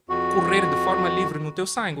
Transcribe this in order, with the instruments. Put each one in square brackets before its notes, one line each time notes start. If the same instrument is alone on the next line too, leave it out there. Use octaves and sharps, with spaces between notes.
[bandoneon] F2 F#4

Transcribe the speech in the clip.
correr de forma livre no teu sangue.